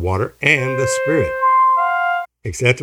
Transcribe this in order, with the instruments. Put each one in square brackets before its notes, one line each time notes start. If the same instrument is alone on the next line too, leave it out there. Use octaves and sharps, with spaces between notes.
[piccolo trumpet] C5
[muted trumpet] C6
[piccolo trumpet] F5 [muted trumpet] F#5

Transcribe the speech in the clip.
water and the Spirit. Except